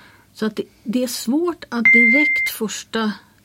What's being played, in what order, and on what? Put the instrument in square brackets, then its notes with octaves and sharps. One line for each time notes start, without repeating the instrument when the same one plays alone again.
[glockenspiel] C7